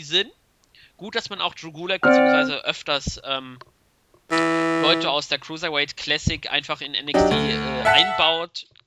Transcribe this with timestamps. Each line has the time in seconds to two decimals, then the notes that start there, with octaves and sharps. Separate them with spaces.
2.03 C4 D5 F#5 G5 F6
4.32 E3
7.14 F#3 D4 D#4 G4
7.31 D2
7.85 E5 F#5 A5 F#6 B6